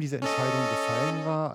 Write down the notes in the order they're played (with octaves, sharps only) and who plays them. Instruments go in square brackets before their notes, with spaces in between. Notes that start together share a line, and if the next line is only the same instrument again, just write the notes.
[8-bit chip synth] C#4 A4 D#5